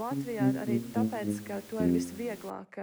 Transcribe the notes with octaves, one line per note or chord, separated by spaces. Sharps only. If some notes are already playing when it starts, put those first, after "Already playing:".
C#3
C3
A#2
A2
G#2
F2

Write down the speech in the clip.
Latvijā, arī tāpēc, ka to ir visvieglāk